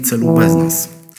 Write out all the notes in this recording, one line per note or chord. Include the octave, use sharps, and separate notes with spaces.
E3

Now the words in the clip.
celu bez nas.